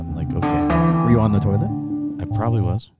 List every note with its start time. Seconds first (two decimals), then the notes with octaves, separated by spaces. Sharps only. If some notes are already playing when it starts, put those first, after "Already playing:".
Already playing: C4
0.09 D2
0.17 C3
0.30 C4
0.42 D3
0.50 D2
0.69 D2 E3
0.89 C4
1.10 D2 A3
1.30 D3
1.49 A2
1.70 D4
1.90 D4
2.10 D4
2.30 A2
2.50 A2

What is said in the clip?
I'm like, okay, Were you on the toilet? I probably was.